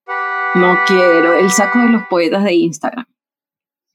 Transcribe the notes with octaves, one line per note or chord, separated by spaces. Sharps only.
G4 B4 F#5